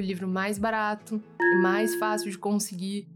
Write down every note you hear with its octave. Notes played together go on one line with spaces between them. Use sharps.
F4 G#6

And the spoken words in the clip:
livro mais barato e mais fácil de conseguir,